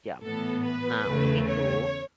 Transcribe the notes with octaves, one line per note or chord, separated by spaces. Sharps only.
A2 E3 B3 A4
B4
E2 C#3 A3
C#5